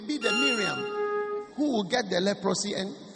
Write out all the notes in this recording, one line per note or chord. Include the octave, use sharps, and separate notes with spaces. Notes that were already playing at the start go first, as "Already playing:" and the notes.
G#4 F6
A#4
F#4
G#4
G#4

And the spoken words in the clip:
be the Miriam who will get the leprosy, and